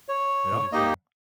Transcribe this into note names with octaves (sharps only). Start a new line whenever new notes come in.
C#5
A#3 D#4 G4 D#5